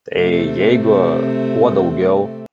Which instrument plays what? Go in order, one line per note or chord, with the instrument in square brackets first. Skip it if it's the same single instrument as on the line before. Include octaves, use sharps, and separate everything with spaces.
[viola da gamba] C3 A3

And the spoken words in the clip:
Tai jeigu kuo daugiau